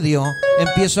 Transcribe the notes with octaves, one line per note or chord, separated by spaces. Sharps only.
G#6
C#5
F#5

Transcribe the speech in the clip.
dio, empiezo